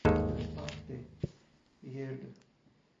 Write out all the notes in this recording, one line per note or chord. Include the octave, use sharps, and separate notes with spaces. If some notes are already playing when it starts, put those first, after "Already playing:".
G1 D#2 G#2 D#3 G#3 A4